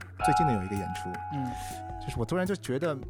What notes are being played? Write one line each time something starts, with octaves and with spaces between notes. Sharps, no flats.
F#5 G#5 E6 F6 D#7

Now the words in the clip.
最近的有一个演出，嗯就是我突然就觉得，